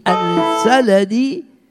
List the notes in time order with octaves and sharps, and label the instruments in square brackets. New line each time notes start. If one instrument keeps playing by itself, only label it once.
[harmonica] A4 [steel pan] D#5
[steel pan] E4